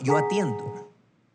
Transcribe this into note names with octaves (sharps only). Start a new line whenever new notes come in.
G#4 F#5 G#5 A#5 D#6 B6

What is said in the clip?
yo atiendo.